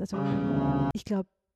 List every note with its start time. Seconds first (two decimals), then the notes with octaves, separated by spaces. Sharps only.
0.13 C#3 G3
0.30 E1
0.49 D2